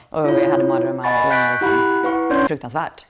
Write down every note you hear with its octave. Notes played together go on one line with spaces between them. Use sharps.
E4 F4 C#5
D#5 F#5 G#5 B5 C#6 A6
C#6 F#6 G6 B6 D7
E4 G4 F#5 B5 F#6
E4 B4 F#5 C#6
C#4 D4 C#5 D5 C6 G6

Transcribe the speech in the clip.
Och jag hade mardrömmar länge liksom. Fruktansvärt.